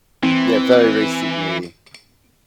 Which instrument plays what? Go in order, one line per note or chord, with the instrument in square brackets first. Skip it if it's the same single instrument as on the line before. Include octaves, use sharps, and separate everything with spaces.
[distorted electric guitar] E3 [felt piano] C4